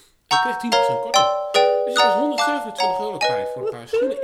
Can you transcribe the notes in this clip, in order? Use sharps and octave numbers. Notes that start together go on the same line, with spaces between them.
F#5 A#5 C#6 E6 G6
A#4 C#5 F5 A#5
D5 G5 C6 E6
G#4 B4 D5 G5
D5 F#5 A#5 D#6 F#6
F5 A5 D6 F#6
C#5 F#5 A#5
B4 D#5 G#5